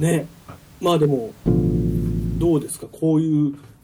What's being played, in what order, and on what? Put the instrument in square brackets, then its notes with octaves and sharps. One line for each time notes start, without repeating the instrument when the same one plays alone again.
[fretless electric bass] A1 B2 D3 F3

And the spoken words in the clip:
ね。はい。まあでも、どうですか、こういう、